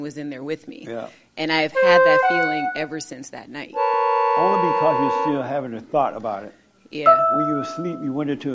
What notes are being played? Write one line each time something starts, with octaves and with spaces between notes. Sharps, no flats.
C5
F#5
A#4 B4 C#5 A5
E5 E6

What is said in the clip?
was in there with me. Yeah. And I've had that feeling ever since that night. Only because you're still having a thought about it. Yeah. When you were asleep, you went into